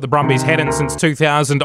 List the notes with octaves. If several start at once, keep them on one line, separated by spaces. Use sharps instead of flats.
C3 D#3
D2 A#4